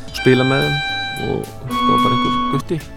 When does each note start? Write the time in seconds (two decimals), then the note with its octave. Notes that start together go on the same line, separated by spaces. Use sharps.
0.17 G5
1.66 B3 C#6